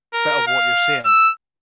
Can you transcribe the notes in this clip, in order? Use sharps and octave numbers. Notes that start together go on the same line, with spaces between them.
A#4
F5
E6